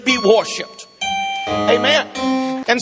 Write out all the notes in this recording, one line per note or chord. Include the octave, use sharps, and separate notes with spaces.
C#6
G5
G#2
C4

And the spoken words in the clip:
be worshiped. Amen. And